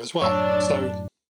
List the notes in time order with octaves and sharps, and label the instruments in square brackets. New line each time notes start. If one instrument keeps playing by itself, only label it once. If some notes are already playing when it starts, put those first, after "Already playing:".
[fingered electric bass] F#2 A2 F#3 [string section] D4 [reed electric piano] C#5 E6